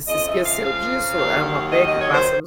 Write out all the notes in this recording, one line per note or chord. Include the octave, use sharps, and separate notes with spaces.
F2 C#3 F3 D#5
E5
F5
F5
D#2 D#3 F#3
D#5
D#5
C#5
C5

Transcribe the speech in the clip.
se esqueceu disso. Há uma PEC passa no